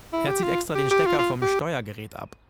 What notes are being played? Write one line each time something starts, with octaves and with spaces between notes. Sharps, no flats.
E4
G4
F4
G4
G4
F4
F4
G4